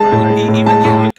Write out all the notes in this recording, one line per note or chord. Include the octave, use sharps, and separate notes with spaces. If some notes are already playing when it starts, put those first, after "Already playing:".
Already playing: G#3 A5
A2
G#3
A2
G#3 A5
A2